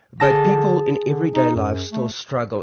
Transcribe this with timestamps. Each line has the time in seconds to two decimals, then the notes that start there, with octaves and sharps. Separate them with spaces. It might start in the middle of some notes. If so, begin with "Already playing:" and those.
0.20 D3 G#4 A5 A#6
1.06 D3
1.35 D#4
1.55 F#2
1.92 A3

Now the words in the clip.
But people in everyday life still struggle